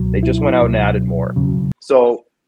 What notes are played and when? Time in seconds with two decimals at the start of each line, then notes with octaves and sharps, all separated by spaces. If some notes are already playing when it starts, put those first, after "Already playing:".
Already playing: C#2 B2 F#3
0.23 E4
0.61 C#2 B2 F#3
1.36 E2 C#3 F#3